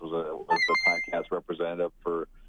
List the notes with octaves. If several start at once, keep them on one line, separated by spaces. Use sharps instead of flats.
A5
C7
B6
C6
C7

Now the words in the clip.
Was a was the Ticats representative for